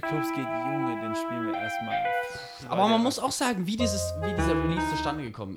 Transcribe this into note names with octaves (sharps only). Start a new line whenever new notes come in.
E4 G5
F5 G5
F5
B4
F2 C5 D#5
G#4
D2 E3
D#4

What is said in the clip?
Clubs geht, Junge, den spielen wir erstmal. Aber man muss auch sagen, wie, dieses, wie dieser Release zustande gekommen